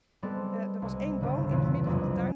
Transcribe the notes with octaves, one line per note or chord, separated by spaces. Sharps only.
G3 G#3 B3 C4 A4
C2 G#3
G1 C#2 C#3
E1 E2 A#2 E3
C2 F2 F#3 G#3